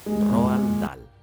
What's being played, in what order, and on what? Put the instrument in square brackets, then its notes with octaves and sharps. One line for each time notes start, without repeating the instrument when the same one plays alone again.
[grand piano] G#3
A#2